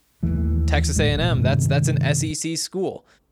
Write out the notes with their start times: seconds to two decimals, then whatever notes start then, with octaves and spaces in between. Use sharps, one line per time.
0.23 D#2 E3 A3
0.96 D1 A1 G#3
1.21 B2
1.38 G2 C3 D#3 G#3